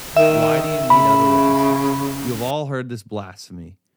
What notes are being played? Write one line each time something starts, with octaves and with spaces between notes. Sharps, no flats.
D#3 E5
C#3 B5